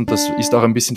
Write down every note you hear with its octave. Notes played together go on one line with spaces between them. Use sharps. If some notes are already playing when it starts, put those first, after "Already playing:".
D4